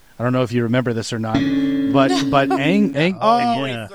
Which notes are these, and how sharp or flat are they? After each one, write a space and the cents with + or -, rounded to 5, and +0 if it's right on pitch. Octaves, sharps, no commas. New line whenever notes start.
D3 +0 C#4 -15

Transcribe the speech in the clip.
I don't know if you remember this or not, but but Aang Aang Oh, yeah.